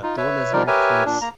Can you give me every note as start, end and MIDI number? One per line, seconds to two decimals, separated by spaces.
0.03 0.16 63
0.03 0.16 65
0.17 0.52 71
0.17 0.52 73
0.17 0.52 76
0.53 0.63 53
0.53 0.63 55
0.53 0.63 63
0.53 0.63 65
0.53 0.63 70
0.53 0.63 74
0.67 1.04 67
0.67 1.04 70
0.67 1.04 71
0.67 1.04 73
0.67 1.04 76
0.67 1.04 80
1.05 1.18 46
1.05 1.18 62
1.21 1.29 58
1.21 1.29 82